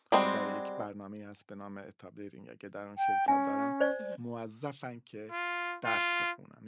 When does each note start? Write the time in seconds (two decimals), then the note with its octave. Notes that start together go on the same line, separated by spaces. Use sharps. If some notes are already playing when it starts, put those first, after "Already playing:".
0.12 G3 G#3 C4 F#4
2.98 G5
3.28 C#4 G#5
3.80 C5 D5
5.32 F4
5.84 F4